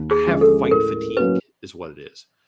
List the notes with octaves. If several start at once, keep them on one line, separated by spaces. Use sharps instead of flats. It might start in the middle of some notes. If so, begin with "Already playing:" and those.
Already playing: D#2
G#4
D3 F3 G#3 C#4
A4
A2 A#4
F#3 A#3 C#4 F#4 B4